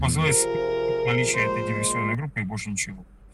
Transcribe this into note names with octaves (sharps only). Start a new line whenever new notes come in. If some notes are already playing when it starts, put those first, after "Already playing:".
F2 C3 F3 C4 G#4 A#4
A#2 F3 G#3 C5